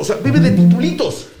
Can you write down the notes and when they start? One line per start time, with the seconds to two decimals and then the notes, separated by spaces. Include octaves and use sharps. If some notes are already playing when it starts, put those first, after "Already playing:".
0.25 A#2
0.36 E3
0.46 G3
0.57 F3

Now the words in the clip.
O sea, vive de titulitos.